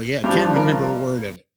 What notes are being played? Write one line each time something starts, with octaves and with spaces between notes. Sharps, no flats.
G2 F3 G4
D4
A#4